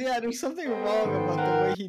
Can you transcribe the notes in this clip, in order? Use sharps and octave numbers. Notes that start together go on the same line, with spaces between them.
B3 A4 C5 D#5 G5
G#1
A#4 B4 F#5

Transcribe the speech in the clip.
yeah. There's something wrong about the way he